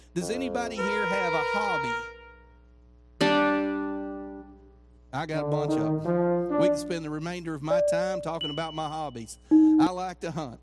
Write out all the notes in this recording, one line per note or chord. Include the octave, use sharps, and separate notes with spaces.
F2
A#4 B4
G3 D4 G4
D3
D#3
F3
D4
D5
F#7
D#4